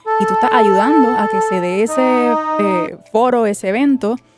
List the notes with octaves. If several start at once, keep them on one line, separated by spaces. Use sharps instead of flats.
A4
D#4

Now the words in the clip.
y tú estás ayudando a que se dé ese eh, foro, ese evento,